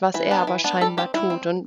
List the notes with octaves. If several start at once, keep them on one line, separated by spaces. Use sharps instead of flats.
E3 B4
B3 D4
E3
B3 D4
G3 A4
C4 G4
G3 E4
C4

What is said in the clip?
was er aber scheinbar tut. Und